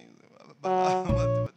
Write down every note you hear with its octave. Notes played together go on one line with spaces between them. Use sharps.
F#3
A#1 C#5